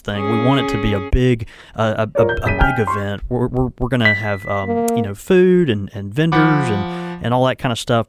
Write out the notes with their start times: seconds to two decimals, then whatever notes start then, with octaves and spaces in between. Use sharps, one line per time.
0.15 C#4 G#4
2.15 F4 A#4 C#5 D5
2.29 G6
2.45 F#1 B6 D#7
2.59 G5 G#5 F6 G6
2.87 C6 C#6
4.05 B6
4.65 A#3
6.32 F3 F#5 B5 D6